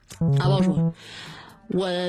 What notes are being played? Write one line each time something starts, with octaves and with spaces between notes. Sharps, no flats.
E3
C#3
C#3
F#3
E3